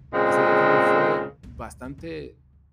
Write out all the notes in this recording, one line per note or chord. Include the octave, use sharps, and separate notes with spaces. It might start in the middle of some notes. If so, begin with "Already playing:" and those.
A#2 C#3 G#3 C4